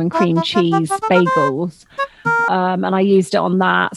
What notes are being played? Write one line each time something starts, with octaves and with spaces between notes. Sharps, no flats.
E4
F4
E4
F4
G4
G4
A4
A#4
C5
C#5
A#4